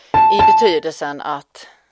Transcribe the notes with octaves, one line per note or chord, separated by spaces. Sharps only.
A5
A5